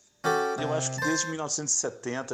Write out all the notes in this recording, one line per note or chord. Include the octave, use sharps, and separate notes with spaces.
C#4 F#4 G4 A4
C3
C5 A5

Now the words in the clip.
eu acho que desde 1970